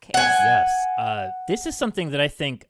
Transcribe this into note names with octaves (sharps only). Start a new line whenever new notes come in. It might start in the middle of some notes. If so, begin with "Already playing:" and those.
F#5 G#5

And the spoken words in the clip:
case. Yes. Uh, this is something that I think,